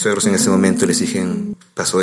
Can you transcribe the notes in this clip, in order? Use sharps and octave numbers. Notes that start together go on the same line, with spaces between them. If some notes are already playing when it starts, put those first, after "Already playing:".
A3
B3
A3
G#3